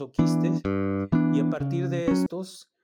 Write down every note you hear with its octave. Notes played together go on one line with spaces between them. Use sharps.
E3 B3 D4
G2
E3 B3 D4
C#3
F#3 C#4